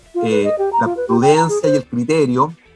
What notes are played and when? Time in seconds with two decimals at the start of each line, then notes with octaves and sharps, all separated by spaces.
0.15 F4
0.31 B4
0.44 D#5
0.58 G4
0.73 A#5
0.85 F4
0.97 B4
1.08 G4
1.22 G5
1.36 A#5
1.49 G#4
1.63 C5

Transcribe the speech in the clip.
eh, la prudencia y el criterio